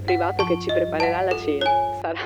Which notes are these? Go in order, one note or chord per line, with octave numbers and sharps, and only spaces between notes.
F#5
A5 C#6
D#5
F#5 A5
A4
C#5 G#5